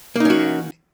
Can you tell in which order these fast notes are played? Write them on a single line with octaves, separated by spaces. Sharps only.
A#3 D#4 C#4 F#4